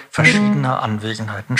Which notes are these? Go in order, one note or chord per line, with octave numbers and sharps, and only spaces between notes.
D#3
B3
G#3